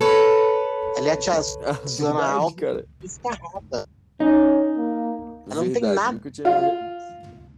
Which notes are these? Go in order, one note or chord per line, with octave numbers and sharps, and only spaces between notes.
A4 B4 C#5
C#4 D#4
A#3
F4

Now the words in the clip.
Ela é a tiazona alta cara. escarrada. Ela não tem nada. Nunca tinha...